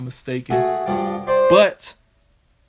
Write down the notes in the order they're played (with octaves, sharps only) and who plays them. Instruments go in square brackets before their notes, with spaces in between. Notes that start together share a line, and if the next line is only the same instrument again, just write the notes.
[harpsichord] A3 F#4 G#4
G2 F3 G3
[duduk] C5 [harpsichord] D5 C6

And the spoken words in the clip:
mistaken. But